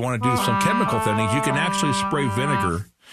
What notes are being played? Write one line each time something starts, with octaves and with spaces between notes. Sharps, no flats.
B3
G3
A3
A3
G3
G3
G3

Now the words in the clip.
want to do some chemical thinnings, you can actually spray vinegar,